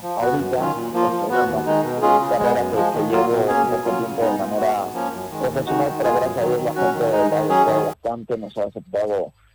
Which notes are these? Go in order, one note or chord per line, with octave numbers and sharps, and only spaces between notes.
F3
B3 F#4
F#2
D#3 F#3 C#4 F4
A#2
F3 A#3 F4
F3
B3 F#4
D#2
D#3 G#3 D#4
B2
G#3 C#4 F4 G#4
C#3
G#3 B3
F#2
F3 G#3
D#3
F#3 A#3 F4
B2
A#3 C#4 G#4
B2
F#3 A#3 C#4 F4
C#3
G#3 B3 D#4
A#2
G#3 B3 F#4
G#2
F3 A#3 C#4
F#2
D#3 G#3
D#2
D#3 G#3 D#4 F#4
D#3
G#3 B3 F4 G#4
F#2
D#3 F#3
D#3
F#3 C#4 F#4
D#3
G#3 D#4
D#3
F#3 C#4 G#4
D#3